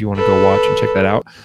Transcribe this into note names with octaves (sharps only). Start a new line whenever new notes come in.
A4 B4